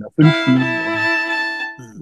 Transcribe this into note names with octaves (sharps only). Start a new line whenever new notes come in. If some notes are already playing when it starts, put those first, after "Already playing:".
E4 F5
E4 A5
A5
A5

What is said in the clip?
der fünften und Hm.